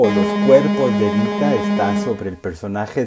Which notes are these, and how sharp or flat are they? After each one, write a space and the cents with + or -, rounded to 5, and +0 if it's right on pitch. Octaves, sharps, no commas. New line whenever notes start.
G#3 -15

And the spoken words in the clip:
o los cuerpos de Vita está sobre el personaje